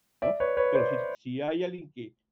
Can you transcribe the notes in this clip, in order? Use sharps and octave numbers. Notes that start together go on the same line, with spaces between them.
D5 E5
B4 C#5
B4 C#5
C5 D5